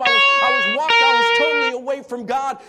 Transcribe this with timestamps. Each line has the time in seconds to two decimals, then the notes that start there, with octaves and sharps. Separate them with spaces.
0.07 C#5
0.90 A#4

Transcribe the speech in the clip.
I was, I was walked, I was totally away from God.